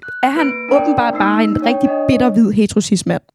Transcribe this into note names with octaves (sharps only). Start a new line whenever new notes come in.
F#6
A#3 B4 A#6 D7
D4 A#4 C5 D5 G5
A#3 D#4 E6 C7
D4 C#5 G5
D4 C#5 D#5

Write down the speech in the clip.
er han åbenbart bare en rigtig bitter, hvid heterosismand.